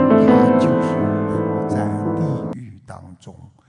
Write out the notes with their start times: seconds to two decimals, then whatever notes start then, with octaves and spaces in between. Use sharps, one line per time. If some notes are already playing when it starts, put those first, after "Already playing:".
Already playing: G#2 E3 C4 D4 E4
0.10 A3
0.28 G#2 B3
0.63 E3
0.99 G#2
1.34 E3
1.70 G#2
2.05 E3